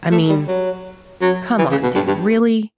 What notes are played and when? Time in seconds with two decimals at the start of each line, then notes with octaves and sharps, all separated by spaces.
0.11 A3
0.30 G3
0.48 F#3
1.21 F#3
1.59 E3
1.71 C#3
1.83 B2
1.95 G2
2.08 G2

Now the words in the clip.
I mean, come on, dude, really?